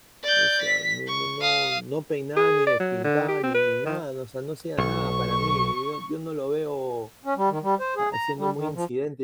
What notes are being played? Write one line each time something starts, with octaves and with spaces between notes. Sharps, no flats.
D5 G6
B6
C#6
F5 D#6
G#4
D5
F#3
D3
G4
C4
B4
D#3
B1 C#6
C#4
G3
D#3
G3
C5
G#4
A#5
G3
D#3
F3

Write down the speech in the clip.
no, no, no, no peinaba ni despintaba ni, ni nada, o sea, no hacía nada para mí, yo, yo no lo veo Ah, siendo muy incidente.